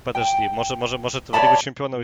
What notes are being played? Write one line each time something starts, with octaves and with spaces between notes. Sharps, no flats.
G5
C#5 D5 A5 B5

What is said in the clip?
подожди, может, может, может в Лигу Чемпионов